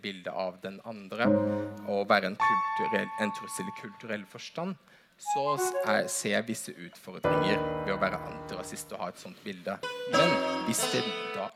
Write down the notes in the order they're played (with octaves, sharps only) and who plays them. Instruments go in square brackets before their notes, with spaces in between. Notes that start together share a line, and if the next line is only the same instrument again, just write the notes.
[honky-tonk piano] G#2 [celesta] C5 C#5
[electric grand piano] A5 C#6 A6
[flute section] G#5
C6
F#4
C#5
[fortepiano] A#1 D#2 B4 D5
[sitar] B4
F2 D#4 C#5
A3 B3